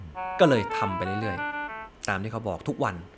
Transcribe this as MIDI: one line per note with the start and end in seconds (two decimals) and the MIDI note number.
0.16 0.36 54
0.40 0.53 64
0.55 0.68 70
0.69 0.85 69
0.89 1.03 64
1.05 1.20 66
1.22 1.34 60
1.37 1.50 62
1.52 1.66 62
1.68 1.83 57